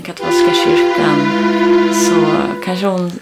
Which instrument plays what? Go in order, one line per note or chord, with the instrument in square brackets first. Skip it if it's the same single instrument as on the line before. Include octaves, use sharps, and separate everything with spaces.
[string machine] F4 [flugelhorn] G4 [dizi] B4
[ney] G#3 [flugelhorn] E4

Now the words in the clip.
katolska kyrkan så kanske hon,